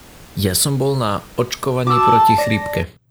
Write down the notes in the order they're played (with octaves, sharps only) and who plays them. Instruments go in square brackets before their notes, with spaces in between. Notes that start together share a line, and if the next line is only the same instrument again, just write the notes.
[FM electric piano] F#4 E6 [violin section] A5 [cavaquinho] D6
[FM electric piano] D5 A#6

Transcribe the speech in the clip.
Ja som bol na očkovaní proti chrípke.